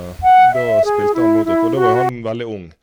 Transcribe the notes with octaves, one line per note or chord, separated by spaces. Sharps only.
F#5
E5
G#4
E4
E4
F#4